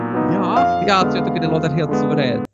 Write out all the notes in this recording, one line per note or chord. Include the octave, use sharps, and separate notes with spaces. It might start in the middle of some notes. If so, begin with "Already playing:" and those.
Already playing: A#2 F#3 B3 D#4
F#3 B3 D#4
F2 F5
D3 G#3 B3
F2
D3 G#3 B3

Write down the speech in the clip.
Ja, ja alltså jag tycker det låter helt suveränt.